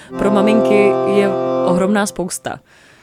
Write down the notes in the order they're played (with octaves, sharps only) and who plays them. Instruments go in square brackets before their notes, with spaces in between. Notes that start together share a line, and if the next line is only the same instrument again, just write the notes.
[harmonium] C3 F3 C4 G4